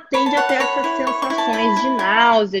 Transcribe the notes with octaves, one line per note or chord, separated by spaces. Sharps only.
C#5 B5
A5
C#5 F#5
F#5
C#5 B5
E4
C#5 C#6
C#6
E4
A5
E4 B5
E4
E4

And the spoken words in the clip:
tende a ter essas sensações de náusea,